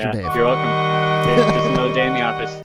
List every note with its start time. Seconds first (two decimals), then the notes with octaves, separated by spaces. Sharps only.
0.25 D#3 G3 D#5 F#5 C#6
1.98 F#5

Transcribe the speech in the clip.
Yeah, Dave. You're welcome. It's just another day in the office.